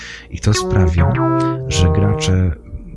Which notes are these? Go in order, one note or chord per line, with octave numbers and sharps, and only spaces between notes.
F#3 F#4
C#3 F#3
C3 E4
D#3